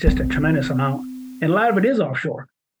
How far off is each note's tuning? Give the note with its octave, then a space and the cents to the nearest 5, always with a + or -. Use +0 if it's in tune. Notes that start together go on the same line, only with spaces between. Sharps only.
C4 -35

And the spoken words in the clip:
just a tremendous amount, and a lot of it is offshore,